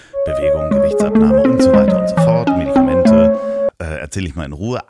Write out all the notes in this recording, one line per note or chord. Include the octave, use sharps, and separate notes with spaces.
C#5
D#5
C#5
D#5
G#3 C#5
G#4
G#3
A3 A4
C5
C#5
C4 C5
C4 C5
G#3
F#3 D#5
E3 C#5
C#4 D#5
C#5
C4
C5
A3 C#5